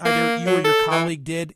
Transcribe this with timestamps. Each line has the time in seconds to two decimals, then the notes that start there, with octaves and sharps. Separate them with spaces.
0.05 A#3
0.46 F#3
0.64 A4
0.92 E3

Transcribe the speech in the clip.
Either you or your colleague did.